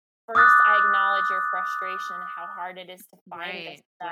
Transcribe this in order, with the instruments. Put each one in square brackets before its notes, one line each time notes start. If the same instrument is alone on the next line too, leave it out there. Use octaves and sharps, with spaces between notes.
[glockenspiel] D6 D#6 F6 F#6 A6